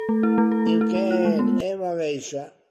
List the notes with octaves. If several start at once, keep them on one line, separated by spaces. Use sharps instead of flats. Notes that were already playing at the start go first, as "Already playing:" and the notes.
Already playing: A4
A3
E4
A3
A4
A3
E4
A3
F4
G#3
B3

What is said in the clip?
אם כן, אם הרישא